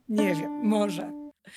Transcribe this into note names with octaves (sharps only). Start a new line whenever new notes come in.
D4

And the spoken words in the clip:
Nie wiem, może.